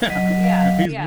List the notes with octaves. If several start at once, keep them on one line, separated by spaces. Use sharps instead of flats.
F#3 D#5
F#3
F#3 F5
F#3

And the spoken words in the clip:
Yeah. Yeah. He's yeah.